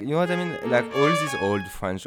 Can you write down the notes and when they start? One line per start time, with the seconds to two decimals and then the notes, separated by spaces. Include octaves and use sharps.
0.25 G#4
0.62 A#3 A4
0.92 C#5 D5
1.30 G#5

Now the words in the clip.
you know what I mean? Like all these old French